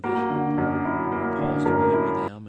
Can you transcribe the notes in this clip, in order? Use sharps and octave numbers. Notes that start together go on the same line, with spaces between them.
A#3 F#4
D3
F#2
E4
A#3
D3
F#2 A#4
E4